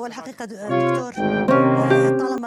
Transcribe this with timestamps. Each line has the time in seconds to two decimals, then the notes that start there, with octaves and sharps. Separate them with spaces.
0.68 C3 F4 C#5
1.15 G#1 D2 G5
1.48 C3 D#3 A#3 C4 C#4
1.90 G4